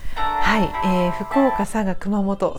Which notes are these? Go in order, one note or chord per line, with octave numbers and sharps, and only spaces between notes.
A3 D4 F#4 A#5
C4 E4 G4
C4 E4 G4 A5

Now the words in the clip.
はい、えー、福岡、佐賀、熊本。